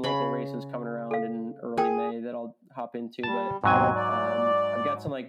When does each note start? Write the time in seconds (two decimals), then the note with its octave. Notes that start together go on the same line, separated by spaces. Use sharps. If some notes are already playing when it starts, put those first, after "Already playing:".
0.04 C#3 B5
1.11 A4 F5
1.77 G#4 A#4 G5
3.23 G3 A5
3.64 D#2 G#2 B2 F#3 C4 G#5
3.95 D5